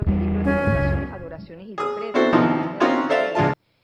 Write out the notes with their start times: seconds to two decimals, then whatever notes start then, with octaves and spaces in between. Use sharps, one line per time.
0.06 E2 G3
0.44 C#4 G#5
0.75 C#2 F#2
1.78 G#4 D#6
2.14 C4 D4 E4 F#4 A4 C5
2.33 D#2 C3 E3 F3 D#4
2.80 C4 C#4 D#4 F4 F#4 A#4
3.09 A4 C5 D5 E5 F5
3.35 C#2 G#3 D4 F4 A5